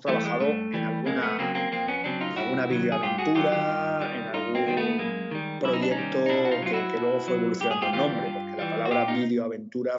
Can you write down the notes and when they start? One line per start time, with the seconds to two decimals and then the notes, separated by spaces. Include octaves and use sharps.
0.08 E3 G3 A3
0.25 G#3
0.40 G2 A3
0.74 E3 G3
1.06 F2 G#3 A#3
1.22 A3 B3
1.38 C#3 F#3 A#3 C4
1.55 A#3 C4
1.72 F2 A#3 C4
1.88 B3 C#4
2.04 C#3 F#3 C4 D4
2.21 D#4 F4
2.36 G2 E4 F#4
2.70 D#3 F#3
2.92 G#4
3.02 G2 F4 G4
3.18 F#4 G#4
3.35 D#3 F#3 F4 G4
3.52 F4 G4
3.68 G2
4.00 D#3 G3
4.33 G2 D#4 F4
4.55 A#3 C4
4.66 D#3 G3 C4
4.77 A3 B3
4.98 F#2 G#3 A#3
5.31 D#3 G3
5.64 F#2 E4
5.73 D#4
5.82 D4
5.91 C#4 D#4
5.97 D#3 G3
6.26 D#4
6.29 B2 D4 E4
6.45 F#4
6.51 D#4 F4
6.62 F#3 F4
6.73 E4 F#4
6.95 B2
7.28 F#3
7.61 G2 G4
7.71 G#4
7.82 F4 G4
7.93 E3 G3 F4 G4
8.26 G2
8.59 E3 G3
8.85 F#4
8.91 A#2 F4 G4
9.08 D#4 F4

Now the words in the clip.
trabajado en alguna, en alguna videoaventura, en algún proyecto que, luego fue evolucionando el nombre, porque la palabra videoaventura